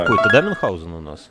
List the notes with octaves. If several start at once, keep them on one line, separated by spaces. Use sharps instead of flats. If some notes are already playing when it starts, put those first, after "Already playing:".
F6
C#6
E5
F6
G#6